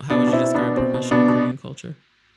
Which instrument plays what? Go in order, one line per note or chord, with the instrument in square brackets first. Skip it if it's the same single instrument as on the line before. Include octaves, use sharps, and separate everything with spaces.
[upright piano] B2 B3 D4
B2
C4 E4
B2
B3 D4
B2
B2 C4
B2
B2 B3 D4
B2